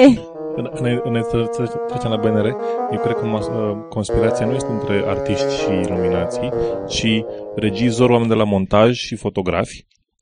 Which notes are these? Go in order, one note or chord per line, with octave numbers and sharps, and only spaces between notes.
E3
D#3
E3
D#3
A#3
A#3
B3
A#3
G#3
A#3
B3
G#3
A#3
G#3
E3
A#2
B2
C#3
C#3
D#3
G#2
B2
A#2
B2
B2
A#2
G2
G#2
A#2
A#2
G#2
G#2
A#2
A#2
A#2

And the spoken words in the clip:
Înainte înainte să să trecem la BNR, eu cred că mas- uh, conspirația nu este între artiști și iluminații, ci regizori, oameni de la montaj și fotografi